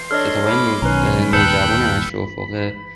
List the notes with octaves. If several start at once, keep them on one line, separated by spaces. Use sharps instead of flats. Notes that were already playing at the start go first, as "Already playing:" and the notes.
D4 A4 C#5 D#5 F6
B5 D6
B1 D#3 C#4 B4 A#5
D#1 B4 G5 A5 E6 F#6 G6 C#7